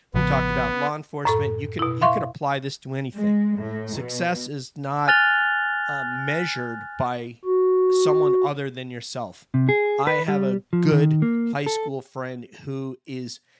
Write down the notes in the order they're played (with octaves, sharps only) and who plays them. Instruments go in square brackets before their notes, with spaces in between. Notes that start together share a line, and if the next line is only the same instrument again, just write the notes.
[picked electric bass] A1 C#3 F3 [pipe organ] B3
[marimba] F#2 A2 A4
B2 E4
E5 F5 C6 C#6
[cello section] G#3
A2
B2
[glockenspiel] G#5 F6 F#6 A6 F7 G7
[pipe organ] F#4
[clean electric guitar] C3
G#4
B4
G3
F3
D#3
A#3
A4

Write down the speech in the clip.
We talked about law enforcement. You could you could apply this to anything. Success is not uh, measured by someone other than yourself. I have a good high school friend who is